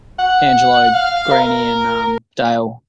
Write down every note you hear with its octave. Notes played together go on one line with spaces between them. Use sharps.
F#5
F5
A#4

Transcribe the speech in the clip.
Angelo, Greeny, and um, Dale